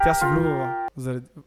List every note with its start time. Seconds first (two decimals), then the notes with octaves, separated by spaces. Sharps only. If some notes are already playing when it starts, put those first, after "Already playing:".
Already playing: G4 A#4
0.21 F4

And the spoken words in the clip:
тя се влюбва заради,